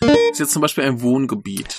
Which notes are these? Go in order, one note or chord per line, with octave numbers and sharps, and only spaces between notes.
A#3
D4
A#4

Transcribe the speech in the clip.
ist jetzt zum Beispiel ein Wohngebiet.